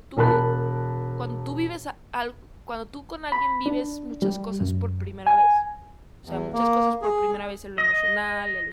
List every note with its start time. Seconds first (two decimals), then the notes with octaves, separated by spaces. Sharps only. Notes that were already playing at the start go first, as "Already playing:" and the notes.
0.17 E1 A#4 A5 B5 F#6
3.32 B5
3.66 D4
4.22 G3
4.61 F#2
5.27 G#5
6.25 E2
6.53 A#3
7.02 G#4
7.78 D#5